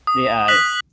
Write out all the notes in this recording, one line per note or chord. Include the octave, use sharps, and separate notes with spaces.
D#6
F#6 B6 F#7